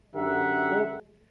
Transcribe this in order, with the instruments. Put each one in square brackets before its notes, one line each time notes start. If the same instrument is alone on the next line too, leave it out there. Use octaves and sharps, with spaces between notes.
[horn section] F#2 D3 G4 A#4 E5 F#5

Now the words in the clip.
Og